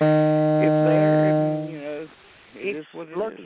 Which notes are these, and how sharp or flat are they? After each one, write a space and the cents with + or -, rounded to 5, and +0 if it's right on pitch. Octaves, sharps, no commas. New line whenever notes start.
D#3 -20